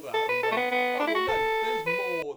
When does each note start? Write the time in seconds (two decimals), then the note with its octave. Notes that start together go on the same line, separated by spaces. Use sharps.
0.14 A4
0.29 B4
0.43 A4
0.51 A3
0.57 B3
0.71 B3
1.00 D4
1.07 E4
1.15 F#4
1.28 A4
1.87 B4